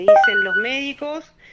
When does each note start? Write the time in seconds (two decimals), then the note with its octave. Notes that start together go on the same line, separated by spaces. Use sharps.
0.08 D#5
0.16 G5
0.24 F#6